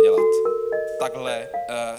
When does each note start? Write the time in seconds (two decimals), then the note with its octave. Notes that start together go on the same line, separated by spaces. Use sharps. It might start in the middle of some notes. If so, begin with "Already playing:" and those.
Already playing: A4
0.18 F#4
0.45 A#4
0.72 D#5
1.00 A#4
1.27 C#5
1.54 F5